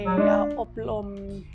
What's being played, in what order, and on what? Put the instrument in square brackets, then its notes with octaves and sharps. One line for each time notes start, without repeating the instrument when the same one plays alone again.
[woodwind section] F#3
[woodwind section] G#3 [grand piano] D4